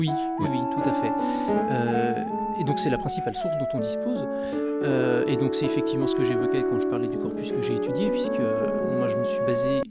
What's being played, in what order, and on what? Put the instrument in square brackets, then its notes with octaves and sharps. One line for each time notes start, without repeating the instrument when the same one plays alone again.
[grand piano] E4 [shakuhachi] F#5
[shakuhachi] B5
[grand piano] C#4 [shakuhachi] A5
[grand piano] D4
C#4
B3
G#3
[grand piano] A3 [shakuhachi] G#5
[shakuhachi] G#5
[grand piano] A3 [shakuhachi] F#5
[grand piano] G#3 [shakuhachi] A5
[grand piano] F#3 [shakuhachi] G#5
[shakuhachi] F#5
F#5
E5
[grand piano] A3 [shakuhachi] D5
[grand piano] C#4 [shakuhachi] C#5
[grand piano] D4 [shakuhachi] A4
[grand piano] F#4
E4
F#4
E4
[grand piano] E4 [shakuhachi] F#4
[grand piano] E4
D4
D4
G#3
A3
G#3
[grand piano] F#3 [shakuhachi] G#4
[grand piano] D4
[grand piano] C#4 [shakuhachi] B4
[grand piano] B3
[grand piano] A3 [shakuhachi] C#5
[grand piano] A3
G#3
F#3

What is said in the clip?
Oui, oui, oui, tout à fait. Et donc c'est la principale source dont on dispose. Et donc c'est effectivement ce que j'évoquais quand je parlais du corpus que j'ai étudié, puisque moi je me suis basé